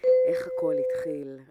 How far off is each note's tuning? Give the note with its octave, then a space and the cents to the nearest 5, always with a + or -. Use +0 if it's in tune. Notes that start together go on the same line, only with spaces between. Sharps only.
C5 -40